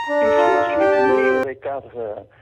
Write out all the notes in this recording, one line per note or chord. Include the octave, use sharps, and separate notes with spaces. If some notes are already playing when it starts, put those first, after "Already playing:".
Already playing: A#5
D4
A4
F4
D4
D4
G4 G5
G4 A5
G5
C4
C4